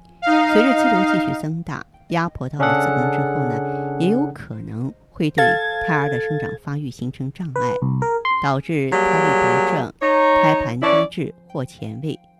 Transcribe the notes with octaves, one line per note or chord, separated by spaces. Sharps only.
D#4 F5
C#3 C#4 D4 G#4 A4 F#5
A4 F5 G#6 A6
B4
C2
A#4
C6
F#3 G3 A#3 G4 G#4
D#4 C#5
E3 C#4 E4 D5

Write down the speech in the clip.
随着肌瘤继续增大，压迫到了子宫之后呢，也有可能会对胎儿的生长发育形成障碍，导致胎位不正、胎盘低置或前位。